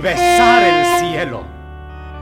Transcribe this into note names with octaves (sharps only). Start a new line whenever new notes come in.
F4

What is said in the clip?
besar el cielo.